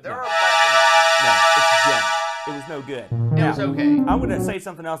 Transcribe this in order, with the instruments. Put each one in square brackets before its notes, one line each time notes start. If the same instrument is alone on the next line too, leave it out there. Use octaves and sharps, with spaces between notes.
[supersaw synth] E5 G#5 A#5 D6 F#6 A6
[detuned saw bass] A#2
D#3
C#3
D4
C4
A#1
A#2
F#3